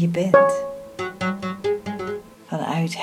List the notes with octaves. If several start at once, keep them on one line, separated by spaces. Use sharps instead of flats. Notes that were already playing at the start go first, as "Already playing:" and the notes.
C#5
F#3
F#3
F#3
G#3
G#3
F#3
G#3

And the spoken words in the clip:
je bent. Vanuit